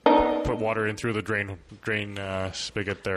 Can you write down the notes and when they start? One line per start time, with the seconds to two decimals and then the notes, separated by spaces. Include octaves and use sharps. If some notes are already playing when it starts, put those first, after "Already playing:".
0.06 B3 D4 D#4